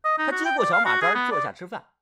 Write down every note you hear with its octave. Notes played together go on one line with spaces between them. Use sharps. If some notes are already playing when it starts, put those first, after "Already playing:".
D#5
D#4
F#4
G5
D5
F5
F#4
G#4
B3
D5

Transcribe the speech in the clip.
他接过小马扎坐下吃饭。